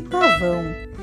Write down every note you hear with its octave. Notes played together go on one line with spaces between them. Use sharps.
E5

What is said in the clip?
pavão.